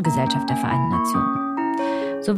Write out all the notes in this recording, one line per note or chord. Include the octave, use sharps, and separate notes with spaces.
A#3 A#5
C#4
A#3 G#5
E4 B5
A#3 C#6
C#4 D#6
C#4
E4 A#5
C#4 C#5
G#4